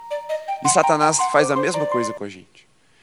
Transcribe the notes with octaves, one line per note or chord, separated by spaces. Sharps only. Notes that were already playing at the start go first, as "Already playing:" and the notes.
Already playing: A#5
D5
D#5
G5
F#5 C6
G5 A#5
G5 A#5
F#5 C6
C5 D6
C5 C6
D5 A#5
C6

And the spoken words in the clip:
E Satanás faz a mesma coisa com a gente.